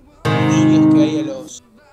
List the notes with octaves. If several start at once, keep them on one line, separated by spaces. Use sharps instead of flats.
G#2 C3 D#3